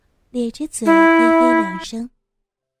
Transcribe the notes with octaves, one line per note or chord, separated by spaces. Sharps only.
E4